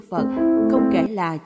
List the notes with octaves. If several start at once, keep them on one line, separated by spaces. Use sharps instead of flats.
C4
E4
A3
C4